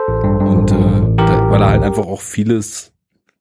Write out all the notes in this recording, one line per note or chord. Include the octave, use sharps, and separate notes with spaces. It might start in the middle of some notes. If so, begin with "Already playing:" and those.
Already playing: A4 C5
A1
G2
G2
A1
G2
A1
A1
E3 G4 A#4
A1
A1
D2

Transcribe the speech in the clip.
Und äh, da, weil er halt einfach auch vieles